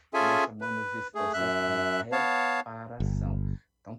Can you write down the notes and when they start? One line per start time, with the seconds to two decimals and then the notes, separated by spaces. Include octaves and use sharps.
0.14 C#4 F4 G#4 A4 E5 G#5
0.61 B4
1.15 A3 G#4
1.34 F#2 E5 F#6
2.12 B3 C#5 F5 A5
3.00 G1